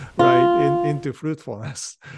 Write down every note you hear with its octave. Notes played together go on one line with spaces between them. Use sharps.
F4